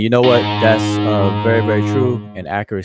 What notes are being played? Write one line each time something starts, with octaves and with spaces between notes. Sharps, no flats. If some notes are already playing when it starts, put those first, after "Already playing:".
G#2 D#4